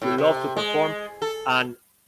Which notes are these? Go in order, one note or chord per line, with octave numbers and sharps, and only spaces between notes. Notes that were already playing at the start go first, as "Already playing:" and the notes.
A2
C3
G#3
A4